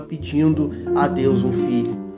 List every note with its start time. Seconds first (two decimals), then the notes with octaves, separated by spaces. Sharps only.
0.20 F2
0.53 F2
0.87 F4
1.19 A#2
1.53 F4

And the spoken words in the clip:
pedindo a Deus um filho,